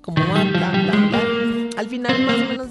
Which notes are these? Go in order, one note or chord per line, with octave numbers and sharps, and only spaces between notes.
D#3
G3
F3
G3
G#3
A#3
C4
A#3